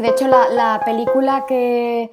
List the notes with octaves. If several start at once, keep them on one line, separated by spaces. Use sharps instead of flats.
C5
C5
G#5
G#5
C5
G#5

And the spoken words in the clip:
de hecho la, película que,